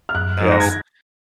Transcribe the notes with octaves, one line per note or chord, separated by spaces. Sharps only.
F6
F#2 F#6
D#4
A#6
G#6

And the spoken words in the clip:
So, yes.